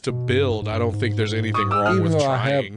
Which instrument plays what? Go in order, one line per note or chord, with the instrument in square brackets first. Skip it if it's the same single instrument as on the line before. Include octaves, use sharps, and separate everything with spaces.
[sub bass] B2
G2
G#2
G#2
G2
G#2
[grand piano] C#6 D#6
D6 E6
D#6 F6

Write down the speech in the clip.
to build. I don't think there's anything wrong with trying.